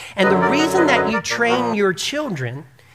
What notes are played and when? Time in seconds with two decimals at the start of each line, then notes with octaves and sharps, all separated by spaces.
0.23 F#2 D3 F#3 B4 D#5
0.41 A#4 D5
0.59 D#5 F#5
0.77 B4 D#5
0.87 F5
0.95 B4 D#5
1.13 A#4 D5
1.30 A#2 A#4 D5
1.35 F3
1.49 F#4 A#4